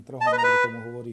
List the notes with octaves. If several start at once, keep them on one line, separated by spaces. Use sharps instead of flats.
A5
D#5
B4
A#5
B4